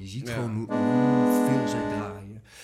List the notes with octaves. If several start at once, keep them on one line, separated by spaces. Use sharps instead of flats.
G#3 B3 D4